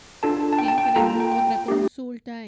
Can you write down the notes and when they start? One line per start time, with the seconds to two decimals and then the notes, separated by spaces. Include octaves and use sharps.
0.23 D4 F4 A4 A5
0.53 A5
0.58 G5
0.68 A5
0.78 G5
0.86 A5
0.96 A#3 F4 A4 A#5
1.20 G5
1.31 G5
1.68 A3 D4 G4